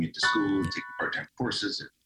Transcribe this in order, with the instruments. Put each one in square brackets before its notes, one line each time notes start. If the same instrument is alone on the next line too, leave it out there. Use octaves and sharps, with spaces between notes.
[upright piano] B5 C#6 F#6 A6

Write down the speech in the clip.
into school and taking part time courses, at,